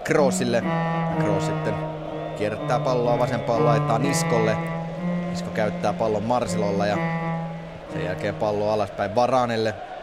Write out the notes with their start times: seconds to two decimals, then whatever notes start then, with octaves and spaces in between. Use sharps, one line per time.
0.14 F#3
0.63 E3
1.11 D#3
2.07 D#3
2.55 D3
3.05 C#3
3.53 D3
4.01 E3
4.98 F3
5.47 F3
6.44 F3
6.91 E3
7.88 D#3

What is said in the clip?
Kroosille. Ja Kroos sitten kierrättää palloa vasempaan laittaa Niskolle. Nisko käyttää pallon Marsilolla ja sen jälkeen pallo alaspäin Varanelle.